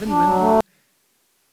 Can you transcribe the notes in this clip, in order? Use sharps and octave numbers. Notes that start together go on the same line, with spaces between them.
D4
F#3
A3